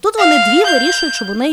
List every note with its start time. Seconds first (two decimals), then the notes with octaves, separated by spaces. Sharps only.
0.18 F5
0.66 G6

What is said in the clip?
Тут вони дві вирішують, що вони